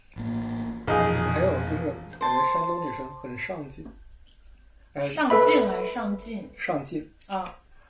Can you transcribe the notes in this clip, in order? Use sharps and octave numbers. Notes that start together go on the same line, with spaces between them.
A1 A#3
A#1 F2 B2 E3 D#4 G#4
C5 A5 C6
A4 B4 E5 B5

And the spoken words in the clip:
还有就是感觉山东女生很上进，哎，上进还是上进上进啊？